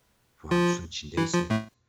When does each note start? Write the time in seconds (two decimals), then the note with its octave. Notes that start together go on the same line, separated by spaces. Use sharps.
0.51 F3 F4
1.17 E3 E4
1.34 F3 F4
1.50 A2 A3